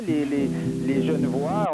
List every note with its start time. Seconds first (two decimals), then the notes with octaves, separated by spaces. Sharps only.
0.08 C3
0.36 E3 G3 B3
0.65 C3
0.92 E3 G3 B3
1.21 C3
1.49 E3 G3 B3